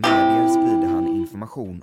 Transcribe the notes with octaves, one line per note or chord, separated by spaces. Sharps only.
C3 F3 E4 G4